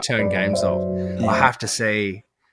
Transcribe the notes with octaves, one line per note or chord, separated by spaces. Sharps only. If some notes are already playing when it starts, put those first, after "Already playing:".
F#2 B4 D5
F#2 B4 D5
F#2 C5 E5
F#3
F#2
F#3
A3 C5 E5